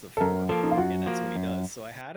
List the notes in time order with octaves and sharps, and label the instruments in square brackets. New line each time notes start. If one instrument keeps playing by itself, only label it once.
[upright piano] A4
[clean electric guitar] F#2 [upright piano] A#4
[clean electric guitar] F3 A#3 [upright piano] A4
[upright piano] D#4
F4
[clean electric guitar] F#2 [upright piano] F#4
[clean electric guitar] F3 A#3
F#2